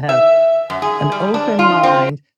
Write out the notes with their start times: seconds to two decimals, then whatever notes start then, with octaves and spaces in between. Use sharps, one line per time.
0.09 E5
0.70 F#2
0.82 G#4
1.12 G3
1.34 D4
1.59 F4
1.83 C4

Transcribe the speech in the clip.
have an open mind